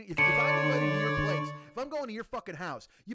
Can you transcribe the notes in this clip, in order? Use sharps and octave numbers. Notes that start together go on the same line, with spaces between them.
D3 C#5 D5 C#7